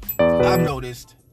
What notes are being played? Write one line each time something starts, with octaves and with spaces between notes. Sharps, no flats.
E2 D5
B2 B4